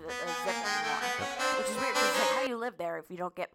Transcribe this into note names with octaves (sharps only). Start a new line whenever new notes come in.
B3
B3 G#5
A#3
G#3 G5
A3
B3 F#5
C#4
C4 D4 C5
C4 B4
C4 D4
C#4 D#4 C5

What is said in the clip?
a, a zip anymore. Yep. Which is weird because it's like, how do you live there if you don't get